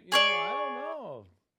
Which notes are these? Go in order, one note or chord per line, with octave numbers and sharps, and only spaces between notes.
G#4 C#5 D5